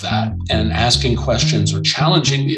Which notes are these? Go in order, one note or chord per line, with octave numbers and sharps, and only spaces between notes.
A2
F1
E2
C#2
D#3
D#3
C#3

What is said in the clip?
that and asking questions or challenging the